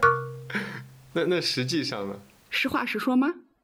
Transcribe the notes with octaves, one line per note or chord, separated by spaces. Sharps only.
C3 A#4 C#6 D6 F6 F#6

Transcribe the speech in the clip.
那那实际上呢？实话实说吗？